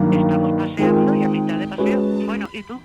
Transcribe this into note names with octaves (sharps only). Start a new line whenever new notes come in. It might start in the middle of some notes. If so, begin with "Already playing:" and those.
Already playing: G2 D#3 F#3 A#3 D4
D#3 G#3 C4 F4 A#4
G#3 C#4 F#4 B4